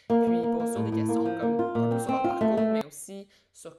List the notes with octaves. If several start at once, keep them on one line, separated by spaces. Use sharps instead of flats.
A#3
A#3
A#3
A#3
A2
A2
A#3
F3
A#3
F4
A#2
C4
C4
F4
A3
A3